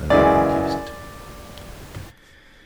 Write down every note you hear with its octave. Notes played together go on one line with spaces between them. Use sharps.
F#2 C#3 E3 G#3 D5